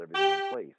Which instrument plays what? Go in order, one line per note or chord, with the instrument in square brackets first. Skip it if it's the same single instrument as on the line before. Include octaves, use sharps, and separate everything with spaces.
[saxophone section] G4